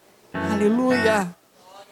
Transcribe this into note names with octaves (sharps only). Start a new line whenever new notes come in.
F#2 E3 A3
F#2 E3 A3 F#4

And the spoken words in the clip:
Aleluia.